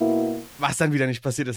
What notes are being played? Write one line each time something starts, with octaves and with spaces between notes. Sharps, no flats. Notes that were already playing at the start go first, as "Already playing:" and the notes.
Already playing: B2 A#3 E4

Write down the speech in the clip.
Was dann wieder nicht passiert ist.